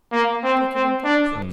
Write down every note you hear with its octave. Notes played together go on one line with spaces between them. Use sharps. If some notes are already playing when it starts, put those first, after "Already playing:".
A#3
C4
C4
D4